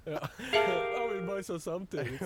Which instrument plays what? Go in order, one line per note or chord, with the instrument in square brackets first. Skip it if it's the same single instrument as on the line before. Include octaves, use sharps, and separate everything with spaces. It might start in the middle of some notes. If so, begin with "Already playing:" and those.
[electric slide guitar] G4 A#4 F5 [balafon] G#4 E5 A5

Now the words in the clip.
ja. ja vi bajsade samtidigt.